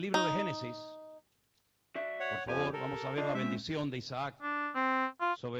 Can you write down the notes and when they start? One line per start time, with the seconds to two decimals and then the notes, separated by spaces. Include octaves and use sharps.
0.14 D#4
1.95 F#4 D5 E5
2.20 C#5 F#5
2.48 F2 F3 G4 G#5
2.73 A4 A#4
3.17 D4 F4 D#5
3.34 G#3 C4 C#4 E5
4.42 D4
4.74 C4
5.21 F4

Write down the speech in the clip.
libro de Génesis. Por favor, vamos a ver la bendición de Isaac sobre